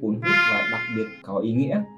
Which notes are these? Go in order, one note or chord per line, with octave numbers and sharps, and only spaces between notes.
F4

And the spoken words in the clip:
cuốn hút và đặc biệt có ý nghĩa.